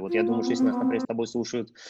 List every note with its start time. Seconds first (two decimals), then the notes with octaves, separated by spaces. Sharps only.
0.09 F4
0.27 B3
0.44 C4
0.58 C4
0.71 B3
0.84 C4